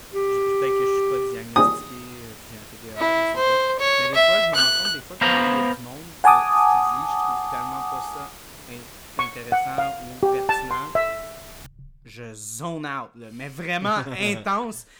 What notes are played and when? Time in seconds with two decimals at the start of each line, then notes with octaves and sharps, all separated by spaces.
0.13 G4
1.56 D#6
2.97 E4
3.36 C5
3.79 C#5
4.14 E5
4.55 F#6
5.21 B3 C5 F5 A#5
6.24 F#5 G#5 A5 D6 D#6
9.19 C#6
9.52 F#5
9.78 F5
10.23 G4
10.49 A5
10.71 C6
10.95 E5